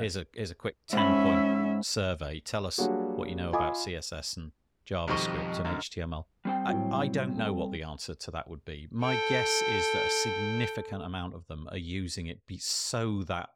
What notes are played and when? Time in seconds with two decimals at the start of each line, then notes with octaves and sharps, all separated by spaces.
0.93 G#2 C#4 E5 B5
2.78 F#3 G3 A#3 D4 F#4 G#4
3.53 F4 D#5 G#5 B5 D6 D#6
5.08 B1 F2 D#3 G3 C5 D#5 C#6
5.65 F#2 D3
6.45 G3 C4 G5
6.69 A2 F#3
7.37 A4
9.02 A4 G5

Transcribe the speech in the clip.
here's, a, here's a quick 10 point survey. Tell us what you know about CSS and JavaScript and HTML. I, I don't know what the answer to that would be. My guess is that a significant amount of them are using it be so that